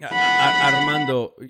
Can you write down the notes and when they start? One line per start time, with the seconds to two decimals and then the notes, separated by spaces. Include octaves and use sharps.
0.13 F#5 B5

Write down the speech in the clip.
Armando,